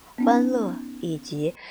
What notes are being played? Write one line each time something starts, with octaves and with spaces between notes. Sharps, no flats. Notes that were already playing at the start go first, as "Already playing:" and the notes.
B3 C#4 D#4